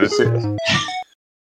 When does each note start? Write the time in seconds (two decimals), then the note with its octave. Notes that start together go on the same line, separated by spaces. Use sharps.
0.11 G#4
0.25 A#2
0.44 G#2
0.58 E5
0.74 D6
0.88 F#5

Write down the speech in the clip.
Du ser...